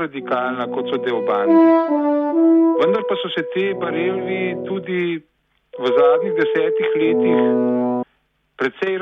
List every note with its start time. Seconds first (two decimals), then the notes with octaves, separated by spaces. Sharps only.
0.17 B2 F#3 B3 F#4
0.60 B4
1.03 B4
1.46 E4
1.89 D4
2.31 E4
2.74 B4
3.17 B4
3.60 E2 B2 F#3
5.74 B4
6.17 A4
7.03 B2 B3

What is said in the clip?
radikalna kot so deobandi. Vendar pa so se te barelvi tudi v zadnjih desetih letih precej